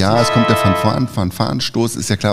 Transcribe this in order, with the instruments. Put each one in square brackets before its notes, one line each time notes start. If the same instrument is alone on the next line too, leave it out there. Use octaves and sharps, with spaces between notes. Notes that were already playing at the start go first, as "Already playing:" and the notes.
[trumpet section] E4 F4 A4 D#5 E5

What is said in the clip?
ja, es kommt der Fanfaren, Fanfarenstoß, ist ja klar.